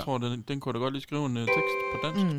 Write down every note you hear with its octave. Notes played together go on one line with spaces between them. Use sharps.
G4 B4 C5 D7